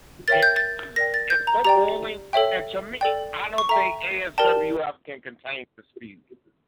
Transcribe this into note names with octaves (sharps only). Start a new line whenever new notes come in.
A#4 C#5 E5 G5 A6
G6
A6
A#4 D5 G5 A#6
A6
G6
A#5
G4 D5 G5 A#5
A4 C#5 E5 G5
A4 D5 G5
C#6
A4 E5 G5 A#5
G4 A#4 D5 G5 A5